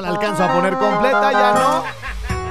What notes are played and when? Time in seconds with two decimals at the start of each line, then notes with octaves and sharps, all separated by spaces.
0.06 G#3
0.27 D#4
0.39 G#5
0.48 C4 A#5
0.70 C4
0.81 A#5
0.90 G#3 C6
1.12 G#3 F5
1.33 G#3 G5
1.54 C4 D#5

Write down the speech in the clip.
la alcanzo a poner completa, ya no.